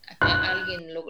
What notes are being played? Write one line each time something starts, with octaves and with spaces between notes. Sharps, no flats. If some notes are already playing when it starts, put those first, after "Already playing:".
F#6